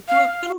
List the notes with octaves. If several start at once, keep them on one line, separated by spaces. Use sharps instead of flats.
F5